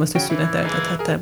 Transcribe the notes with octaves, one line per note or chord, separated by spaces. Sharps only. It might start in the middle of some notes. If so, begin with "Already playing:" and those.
C#3 F#4 G5 D7
E3 E4
E3 G#3 A#3
G#4 A#4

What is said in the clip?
azt, hogy szüneteltethettem.